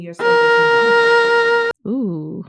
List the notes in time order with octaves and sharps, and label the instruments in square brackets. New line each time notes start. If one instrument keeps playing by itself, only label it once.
[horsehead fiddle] A#4